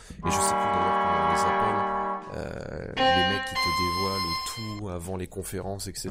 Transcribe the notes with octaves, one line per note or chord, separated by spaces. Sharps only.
G3 A#3 D#4 G#5 B5 C#6
C4
C6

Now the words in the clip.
Et je sais plus d'ailleurs comment on les appelle, euh, les mecs qui te dévoilent tout avant les conférences, etc.